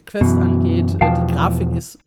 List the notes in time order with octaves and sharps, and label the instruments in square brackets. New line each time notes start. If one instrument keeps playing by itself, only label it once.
[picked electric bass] F#2 E3 [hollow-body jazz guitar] B2
[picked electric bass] E2 B2 F3 [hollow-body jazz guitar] F5 G5 A5